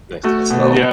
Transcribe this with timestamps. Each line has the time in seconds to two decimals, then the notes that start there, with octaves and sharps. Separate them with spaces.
0.24 A3 F#4
0.51 B2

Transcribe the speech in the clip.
So yeah.